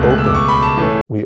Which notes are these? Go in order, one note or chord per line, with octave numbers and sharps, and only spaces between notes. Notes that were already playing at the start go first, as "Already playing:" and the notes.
Already playing: C#2 B2 A3 F#6
F#6
E6
D6
C#6
B5
A5
A2 E3 A3 C#4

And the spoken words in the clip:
open we